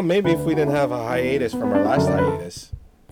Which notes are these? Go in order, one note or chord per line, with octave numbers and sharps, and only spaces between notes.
D2 D3 B4
B4
F#4
E4
D4
E2 E3
B3
B3
D4
E4
F#2 D3 A4
D5
B4
A4